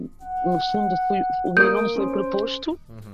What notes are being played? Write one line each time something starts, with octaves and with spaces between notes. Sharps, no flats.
F#5
A#3 D#6 G6 D7
C#4 C5